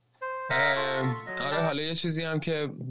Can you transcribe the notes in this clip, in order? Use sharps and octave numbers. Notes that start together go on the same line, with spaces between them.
C5
A#4 D#5 E5 F#5
F4 A4 C#6
F#3 D#5
G3 D5 G5 A5